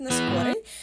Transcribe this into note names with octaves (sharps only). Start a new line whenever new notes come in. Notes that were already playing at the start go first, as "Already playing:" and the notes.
E3 B3
G#2